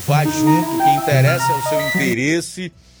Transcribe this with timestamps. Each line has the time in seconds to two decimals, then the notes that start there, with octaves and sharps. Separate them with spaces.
0.08 D3
0.25 D#4
0.47 A#5
0.62 E4
0.80 G5
0.97 E5
1.11 C3
1.28 F6
1.39 A#5
1.66 D#5
1.79 B6
1.95 F#3